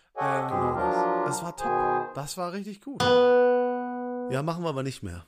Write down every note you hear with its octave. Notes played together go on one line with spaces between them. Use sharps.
G4 A4 C#5 D#5 F#5 G#5
B2 G#3 C4 G4 G#4
F3 F#3 D4 F4 G4 A#4
B2 D#3 G#4 C5 G#5
B3